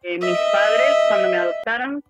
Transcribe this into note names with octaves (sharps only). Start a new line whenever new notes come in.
D#5 E5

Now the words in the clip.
Eh, mis padres, cuando me adoptaron,